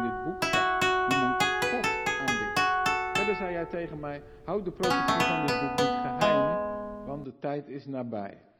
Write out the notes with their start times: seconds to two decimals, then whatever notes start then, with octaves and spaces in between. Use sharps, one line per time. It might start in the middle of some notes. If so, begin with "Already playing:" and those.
Already playing: F#4
0.42 E4
0.53 F#4
0.81 F#4
1.11 F#4
1.40 G#4
1.62 B4
1.84 A4
2.06 G#4
2.28 G#4
2.56 F#4
2.86 A4
3.15 A4
4.83 B3
4.90 C#4
5.08 A3
5.20 B3
5.48 B3
5.78 B3
6.21 G#3